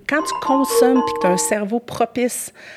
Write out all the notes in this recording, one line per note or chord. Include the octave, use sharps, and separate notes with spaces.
G4 C6
B5
D#4 C6
A#4 C#6
D#4 C6
D#4 C#6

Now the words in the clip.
Quand tu consommes puis que tu as un cerveau propice